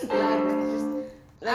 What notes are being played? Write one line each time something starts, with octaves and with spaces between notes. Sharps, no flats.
D2 D4 C5 A5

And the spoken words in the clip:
like, they just Like